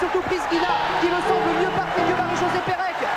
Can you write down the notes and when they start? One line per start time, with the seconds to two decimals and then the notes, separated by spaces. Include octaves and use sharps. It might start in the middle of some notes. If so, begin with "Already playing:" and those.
0.53 E3 A#4
0.69 B4 G#5
0.89 F#4
1.25 G3 G#4 A4 F#5
1.98 B2 E3 G3 E4 G4 B4 F5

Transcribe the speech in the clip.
surtout Prisgina qui me semble mieux parti que Marie-Josée Pérec